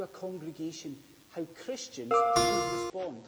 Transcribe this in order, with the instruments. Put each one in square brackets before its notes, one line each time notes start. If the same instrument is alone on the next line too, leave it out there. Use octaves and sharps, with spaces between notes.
[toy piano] A#4 [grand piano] F5 D6
[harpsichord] F4